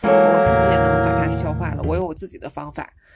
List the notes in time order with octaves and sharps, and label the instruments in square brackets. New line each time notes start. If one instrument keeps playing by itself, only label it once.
[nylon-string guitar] E3 A4 C#5 [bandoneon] F#3 A#3 A#4 [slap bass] G#3
[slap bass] D#2 A2 C#3
E2